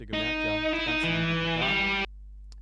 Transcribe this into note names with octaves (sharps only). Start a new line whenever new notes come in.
D#4
E4
D#4
E3
G3